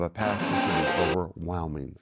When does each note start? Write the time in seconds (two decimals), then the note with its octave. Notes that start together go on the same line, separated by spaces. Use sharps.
0.21 G#2 B3
0.40 F3 G3 A3 C#4
0.53 A3 A#3 D4 C5 C#5 G5
0.68 G#4 A#4 C5 D5 G5
0.83 C5 F5
0.98 E4 G4 A4 A#4